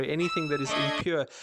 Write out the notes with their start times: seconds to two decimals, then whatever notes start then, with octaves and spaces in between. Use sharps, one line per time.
0.21 E6
0.68 A3 D4 D#5 D#6 G#6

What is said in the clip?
anything that is impure.